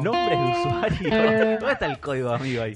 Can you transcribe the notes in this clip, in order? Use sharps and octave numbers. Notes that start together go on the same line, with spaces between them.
F4
A3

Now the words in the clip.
Nombres de usuario. ¿Dónde está el código amigo ahí?